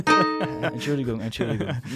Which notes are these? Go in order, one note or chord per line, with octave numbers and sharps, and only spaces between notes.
D#4 A4 D#5